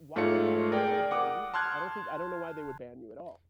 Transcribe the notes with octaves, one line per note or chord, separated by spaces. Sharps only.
G#2 A3 F4 C#5 C#7
G#4 A#4 D5 G5 D#6
F#5 D6 D#6
A5 C6 F6 F#6 G#6